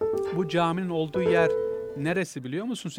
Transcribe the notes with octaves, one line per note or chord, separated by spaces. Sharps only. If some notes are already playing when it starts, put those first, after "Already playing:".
A4
G4
B4
A4
B4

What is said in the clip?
Bu caminin olduğu yer neresi biliyor musunuz?